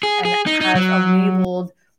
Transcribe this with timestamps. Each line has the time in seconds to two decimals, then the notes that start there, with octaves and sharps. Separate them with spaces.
0.03 G#4
0.25 G#4
0.46 D#4
0.61 D#4
0.75 F#3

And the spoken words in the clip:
and has enabled